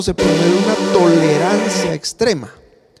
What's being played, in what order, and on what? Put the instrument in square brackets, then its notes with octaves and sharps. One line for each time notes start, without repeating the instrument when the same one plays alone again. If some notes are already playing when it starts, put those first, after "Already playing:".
[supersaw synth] F#3 G3 D4 A#4 B4 D5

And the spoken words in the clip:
se promueve una tolerancia extrema